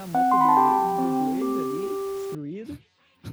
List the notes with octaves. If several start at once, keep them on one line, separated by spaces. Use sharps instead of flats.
C4 F#5
C6
B5
A5
G4 G5
C4
G4
G4